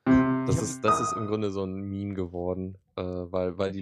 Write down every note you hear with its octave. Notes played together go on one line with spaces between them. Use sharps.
C3
D#6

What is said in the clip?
Das Ich ist, das ist im Grunde so ein Meme geworden, äh, weil, weil die